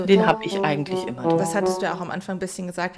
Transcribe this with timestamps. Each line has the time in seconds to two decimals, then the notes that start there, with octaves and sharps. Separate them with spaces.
0.16 A3
0.51 G3
0.88 F#3
1.24 E3
1.61 F#3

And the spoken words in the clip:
Also- Den habe ich eigentlich immer drin. Das hattest du ja auch am Anfang ein bisschen gesagt.